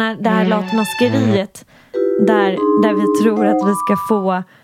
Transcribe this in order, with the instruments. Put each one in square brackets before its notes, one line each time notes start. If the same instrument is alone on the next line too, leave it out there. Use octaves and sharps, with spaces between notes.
[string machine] F#3
A5
A2
[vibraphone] E4 F4 G4 B4
D4 D#4 G#4 C6
D#4 C5 F#5
B5 D6